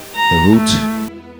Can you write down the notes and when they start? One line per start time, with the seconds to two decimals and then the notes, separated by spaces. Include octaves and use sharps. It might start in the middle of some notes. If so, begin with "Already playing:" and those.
0.16 A#5
0.57 A3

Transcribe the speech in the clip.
the root